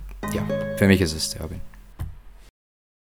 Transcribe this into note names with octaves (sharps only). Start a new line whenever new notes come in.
G#2 D#3 G#3 D#5
C#5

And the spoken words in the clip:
ja, für mich ist es Derwin.